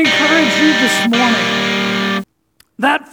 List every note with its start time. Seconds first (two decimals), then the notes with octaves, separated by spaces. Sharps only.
0.06 G3 D#4
1.14 G3 A#3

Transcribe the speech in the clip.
encourage you this morning that